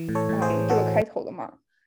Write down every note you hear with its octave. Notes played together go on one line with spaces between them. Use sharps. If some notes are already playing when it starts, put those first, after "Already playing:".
Already playing: E3
A2
A4 C#5
A2
G#4 C5
E3
E3 F#4 A4